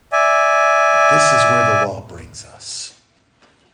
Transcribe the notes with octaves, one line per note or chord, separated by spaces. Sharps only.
D5 E5 G#5